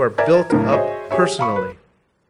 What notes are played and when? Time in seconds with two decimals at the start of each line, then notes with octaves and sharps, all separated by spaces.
0.18 A#4 D5 E5 G#5 A#5 G#6
0.50 B1 A2 A#4
0.72 F#4 G#4 C5 C#5 D#5 E5
1.11 G4 G#4 C#5 E5
1.39 F5 B5 C#6
1.56 B4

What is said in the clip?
are built up personally.